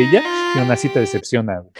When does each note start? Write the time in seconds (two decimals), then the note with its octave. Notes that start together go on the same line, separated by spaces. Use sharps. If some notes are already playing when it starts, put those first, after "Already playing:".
Already playing: D#4
0.25 F4
0.58 G4